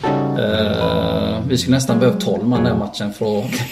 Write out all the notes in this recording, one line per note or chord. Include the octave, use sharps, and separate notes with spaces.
C#3 F3 G3 D#4 F#4 A4
F#2 A3
F2 B4
F#3 G#3
B1 F2 F#3 G#4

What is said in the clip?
Uh, vi skulle nästan behövt 12 man den matchen för att